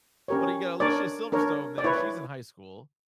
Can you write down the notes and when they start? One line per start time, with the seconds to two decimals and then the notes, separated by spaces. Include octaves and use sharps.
0.28 C#4 G4 A#4 C#5
0.80 D4 A#4 C#5 D5
1.32 D4 A#4 C#5
1.78 D5
1.84 E4 B4 C#5